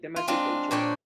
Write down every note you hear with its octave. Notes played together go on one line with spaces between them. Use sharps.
F4
G#3 C4 D4 F4
A#2 D4 C#5 G5